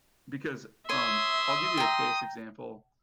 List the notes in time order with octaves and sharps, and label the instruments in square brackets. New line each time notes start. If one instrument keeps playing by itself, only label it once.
[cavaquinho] C#5 [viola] E5 [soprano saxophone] C6 [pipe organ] D#6
[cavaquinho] G5 A#5